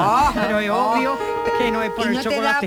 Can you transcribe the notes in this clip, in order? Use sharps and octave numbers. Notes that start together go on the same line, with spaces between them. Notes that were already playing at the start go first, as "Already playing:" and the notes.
Already playing: D#3 A#3 E4
D#5
A#4
G#4
A#4
G#4
A#4
G#4